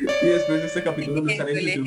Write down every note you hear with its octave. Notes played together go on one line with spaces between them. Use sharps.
C#5 D5